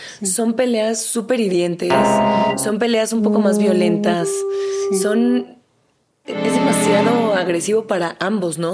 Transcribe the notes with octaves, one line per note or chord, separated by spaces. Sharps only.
C#2 C3 G#3 E5 A#5
G#3
G4
C3 F3 G#3 C4 D4 A4